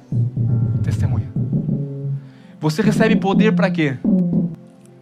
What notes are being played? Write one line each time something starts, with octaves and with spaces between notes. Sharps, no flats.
A#2
A2
A2
G#2
G2
G2
F#2
G2
B2
C#3
C#3
D3
E3
F3
F3
F#3
F3
E3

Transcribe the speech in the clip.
testemunha. Você recebe poder para quê?